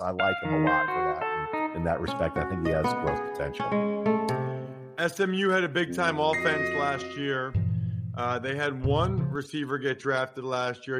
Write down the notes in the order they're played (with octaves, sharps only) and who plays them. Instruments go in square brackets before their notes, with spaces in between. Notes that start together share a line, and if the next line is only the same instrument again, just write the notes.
[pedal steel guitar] F5
D#3
C5
F#4
A4
D#4
[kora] C#4
F#4
D#5
B3
G#4
C#4
G#3
A3
C3
[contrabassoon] F2
[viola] F#4 D#5 [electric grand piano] A#6 C7
[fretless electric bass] G2 A#2 E3 F3
E2 A#2 C#3
C#3 F3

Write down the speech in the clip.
I like him a lot for that, and in that respect, I think he has growth potential. SMU had a big time offense last year. Uh, they had one receiver get drafted last year.